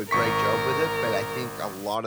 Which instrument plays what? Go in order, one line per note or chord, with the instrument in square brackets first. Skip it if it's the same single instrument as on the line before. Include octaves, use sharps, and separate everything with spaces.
[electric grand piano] G#1 C#6 B6 [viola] A#4